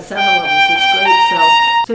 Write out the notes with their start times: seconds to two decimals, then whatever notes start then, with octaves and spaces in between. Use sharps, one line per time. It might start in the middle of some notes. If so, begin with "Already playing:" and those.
0.17 G5
0.48 G5
0.78 G5
1.08 A#5
1.39 A#5